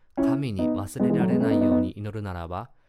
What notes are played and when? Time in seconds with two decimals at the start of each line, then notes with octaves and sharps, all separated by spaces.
0.17 C#4 E4
0.59 B3 D#4
0.99 G#3 B3
1.10 E3 G#3
1.20 F#3 A3
1.30 G#3 B3
1.40 A3 C#4
1.51 B3 D#4
1.61 B3 D#4
1.71 B3 D#4